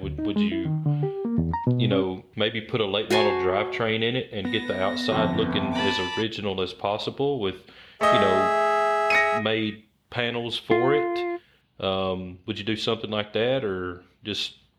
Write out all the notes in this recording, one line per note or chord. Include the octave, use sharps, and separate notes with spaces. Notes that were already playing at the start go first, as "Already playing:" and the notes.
D2
D#4
G#3
E4
D#3
D3
G4
A#3
E2
A#5
B2
C#4
F#4 C5 G#5 A5
B3 A#6
G1 F2
A5 B5 D6
A3 G#4 D#5 E5
A#6 C#7 D#7
F4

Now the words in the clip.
Would would you you know, maybe put a late model drivetrain in it and get the outside looking as original as possible with, you know, made panels for it um, would you do something like that, or just